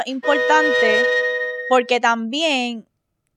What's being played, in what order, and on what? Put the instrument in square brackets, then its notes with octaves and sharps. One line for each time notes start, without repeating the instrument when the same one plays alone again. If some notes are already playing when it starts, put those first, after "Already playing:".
[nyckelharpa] B4 D#5 [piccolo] A#6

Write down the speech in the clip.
Es importante porque también